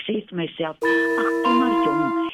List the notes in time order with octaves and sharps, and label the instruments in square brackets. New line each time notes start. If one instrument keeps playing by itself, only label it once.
[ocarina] E4 [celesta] A#4 B5 A6
[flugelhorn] F5 [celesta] B5 C6 F7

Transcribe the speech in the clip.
sê vir myself, ag toe maar jong,